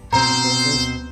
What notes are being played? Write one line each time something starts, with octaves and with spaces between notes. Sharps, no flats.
B2 C4 C5 A#5